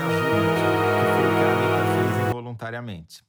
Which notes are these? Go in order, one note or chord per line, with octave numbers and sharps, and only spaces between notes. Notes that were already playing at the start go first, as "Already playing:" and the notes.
Already playing: E3 A#4
D#5
G#2 D#5
F#4
E3
G#2
E3